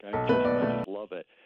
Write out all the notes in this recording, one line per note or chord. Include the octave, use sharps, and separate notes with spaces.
B1 A4
B2 A3 B4
B1 D5
B2 A3